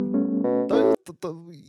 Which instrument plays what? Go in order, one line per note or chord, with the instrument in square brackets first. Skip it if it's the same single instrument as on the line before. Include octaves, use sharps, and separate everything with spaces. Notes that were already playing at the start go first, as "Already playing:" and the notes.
Already playing: [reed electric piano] G3 B3
A3 C#4
[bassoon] B2
[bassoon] A2 [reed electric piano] C#4 E4